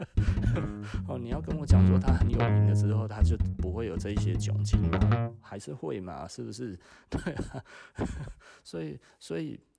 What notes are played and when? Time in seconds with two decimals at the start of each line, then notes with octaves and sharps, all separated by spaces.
0.17 G#2
0.28 F#2
0.37 G#2
0.46 A#2
0.55 G#2
0.94 F#2
1.32 E2
1.50 E2
1.70 F#2
2.08 E2
2.21 F#2
2.33 G#2
2.40 A#2
2.47 G#2
3.21 E2
3.40 F#2
3.59 E2
3.97 F#2
4.17 G#2
4.35 G#2
4.73 G#2
4.83 E2
4.93 F#2
5.01 G#2
5.11 A#2